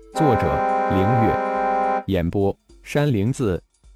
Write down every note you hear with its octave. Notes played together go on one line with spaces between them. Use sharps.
G3 G#3 C4